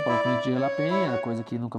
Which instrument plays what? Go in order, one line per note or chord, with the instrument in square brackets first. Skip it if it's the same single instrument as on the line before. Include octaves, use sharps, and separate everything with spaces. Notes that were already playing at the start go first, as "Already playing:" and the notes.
Already playing: [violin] D5
[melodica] E4
E4
[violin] C#5
[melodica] E4
F#4